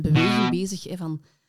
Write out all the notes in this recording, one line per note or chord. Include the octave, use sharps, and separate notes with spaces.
B2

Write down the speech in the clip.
beweging bezig hè, van